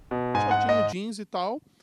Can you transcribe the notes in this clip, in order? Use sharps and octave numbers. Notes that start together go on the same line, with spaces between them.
B2
G#2 G#5
F#5
G#2
D#5